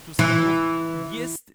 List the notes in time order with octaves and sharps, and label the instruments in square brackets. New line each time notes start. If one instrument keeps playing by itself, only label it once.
[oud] E3